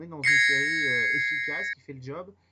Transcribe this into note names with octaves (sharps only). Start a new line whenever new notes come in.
G#6 A#6 C7 C#7